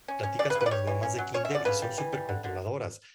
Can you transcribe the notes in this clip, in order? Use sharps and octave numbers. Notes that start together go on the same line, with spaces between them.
C#4
C#4
C#3 D5
B4
C#3
B4
D5
G3 C#5
E3
C#4
F#3
C#4 C#5
E5
D3 D5
C#3 B4
G3
E3
G3
D3
D3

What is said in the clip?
platicas con las mamás de Kinder y son súper controladoras.